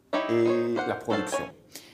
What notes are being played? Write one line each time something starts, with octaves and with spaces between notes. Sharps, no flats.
D#4 E4 G4 C#5 E5
D#4 C5 C#5
A#3 C5 F#5
F#3 A4 C5 F5 A5
C#4 F4 C#5 G#5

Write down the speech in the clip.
et la production.